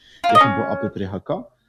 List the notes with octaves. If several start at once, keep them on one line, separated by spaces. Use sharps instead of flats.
F4
A#3
D#5
C#4